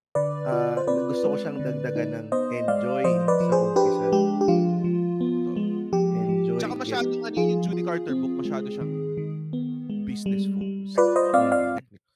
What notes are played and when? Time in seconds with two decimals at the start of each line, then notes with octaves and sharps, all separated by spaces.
0.15 D3 B4 D5
0.52 F4
0.77 C5
0.87 C4 B4 D5
1.23 G#3
1.59 D3
1.96 D#4
2.32 B3 C5 D#5
2.68 G#3 D5 F5
3.04 F3 C5 D#5
3.28 B4 D5
3.40 F3
3.52 G#4 C5
3.76 D4 G4 B4
4.12 G#3 G4
4.41 G4
4.48 F3 F4
4.84 F3
5.21 B3
5.56 G#3
5.93 F3 G4
6.29 F3
6.65 D#4
7.01 B3
7.37 F3 F4 G#4
7.73 F4
8.09 C4
8.45 G#3
8.81 D#3
9.17 D#3
9.53 B3
9.90 G#3
10.26 G3
10.61 G3
10.98 F4 B4 D5
11.16 C5 D#5
11.33 C4 D5 F5
11.52 D5 F5